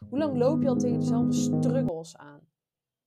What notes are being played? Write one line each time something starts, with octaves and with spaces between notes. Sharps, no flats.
G#2
G#2
D#3
B3
G#2
G#2
D#3
B3
G#2
G#2
D#3
B3